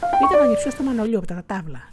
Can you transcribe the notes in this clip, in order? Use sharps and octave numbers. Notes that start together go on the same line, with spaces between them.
F5
G5
C#6
D5